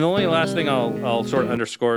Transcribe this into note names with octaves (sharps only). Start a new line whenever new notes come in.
C3 D#3 A3
G3
G3
C3 D#3 G#3
B2
A2 F3 G#3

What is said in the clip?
the only last thing I'll, I'll sort of underscore